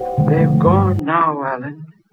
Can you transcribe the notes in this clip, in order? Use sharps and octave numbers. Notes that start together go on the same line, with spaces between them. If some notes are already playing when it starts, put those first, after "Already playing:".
B2 D3 D#3 G#3
D3 F3 G3 A3
G2